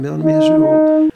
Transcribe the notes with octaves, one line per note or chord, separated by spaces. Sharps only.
D#4
D#4